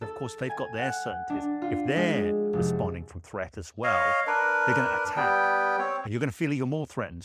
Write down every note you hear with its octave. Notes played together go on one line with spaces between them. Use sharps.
A4
G#5
F#5
D4
F4
G#3
F1
C#5 D#5 F5
D4 A#4 B4
G3 B3 G5
C4 C#5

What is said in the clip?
And of course, they've got their certainties. If they're responding from threat as well, they're going to attack and you're going to feel you're more threatened.